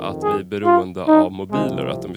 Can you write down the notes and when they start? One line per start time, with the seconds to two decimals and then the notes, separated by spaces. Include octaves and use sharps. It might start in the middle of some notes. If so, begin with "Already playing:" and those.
Already playing: F2 D#3
0.22 G#4
0.64 F4
1.07 D#4
1.50 C2 C3 F3 G#3